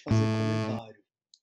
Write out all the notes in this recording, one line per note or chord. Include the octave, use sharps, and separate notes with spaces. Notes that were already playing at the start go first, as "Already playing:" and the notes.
A2